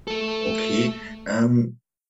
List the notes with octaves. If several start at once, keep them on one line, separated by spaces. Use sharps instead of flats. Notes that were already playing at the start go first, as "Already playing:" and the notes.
A3 A4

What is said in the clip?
Okay. Ähm,